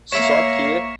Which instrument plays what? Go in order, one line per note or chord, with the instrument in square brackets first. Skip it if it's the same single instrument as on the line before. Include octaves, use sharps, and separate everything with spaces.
[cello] A#3 [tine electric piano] C#5 E5 [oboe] C#6 [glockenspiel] B6 E7